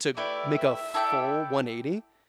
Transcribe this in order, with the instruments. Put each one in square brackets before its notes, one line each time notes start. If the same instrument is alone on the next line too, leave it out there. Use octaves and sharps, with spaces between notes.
[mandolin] A3 E4 G4 B4 [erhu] D5
[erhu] E5
[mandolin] E4 A4 D5 G5